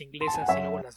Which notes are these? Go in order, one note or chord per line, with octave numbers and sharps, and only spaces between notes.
C6
A5
G#5
F#5
F#2 C#5 E5